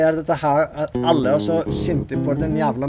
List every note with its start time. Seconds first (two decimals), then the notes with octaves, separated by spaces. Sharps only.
0.95 B2
1.23 G#2
1.66 F1 C#2 G#2
2.14 C3 E3
2.36 C2 D3
2.52 A3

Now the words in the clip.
er dette her at alle er så sinte på den jævla